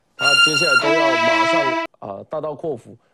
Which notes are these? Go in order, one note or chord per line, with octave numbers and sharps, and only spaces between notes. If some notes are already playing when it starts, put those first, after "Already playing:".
F6
E4